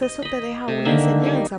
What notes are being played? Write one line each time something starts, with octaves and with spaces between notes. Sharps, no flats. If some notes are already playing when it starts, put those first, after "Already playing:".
D#5
D#5 B5
C3
D3 D#3 A#3 E5
D#3 G3